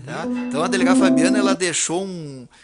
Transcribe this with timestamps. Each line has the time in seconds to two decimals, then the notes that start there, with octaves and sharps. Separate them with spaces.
0.23 B3
0.61 B3
0.80 C4
0.99 E4